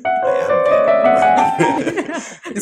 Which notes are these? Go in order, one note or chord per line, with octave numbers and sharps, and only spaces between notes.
E5 F#5
C5
B4 C#5
C5 D5
D5
C#5 D#5
D5 E5
E5 F#5
F#5 G#5
G5 A5
A#5